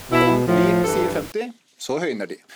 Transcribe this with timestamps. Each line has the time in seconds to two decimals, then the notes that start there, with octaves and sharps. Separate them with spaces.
0.11 B2 E4
0.47 A2 F3
0.82 G2 E3 A4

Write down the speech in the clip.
om vi sier 50, så høyner de.